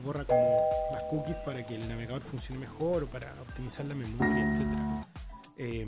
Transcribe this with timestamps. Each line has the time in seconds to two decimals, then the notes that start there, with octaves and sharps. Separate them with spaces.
0.29 B4 D#5 G5
4.20 D2 A#6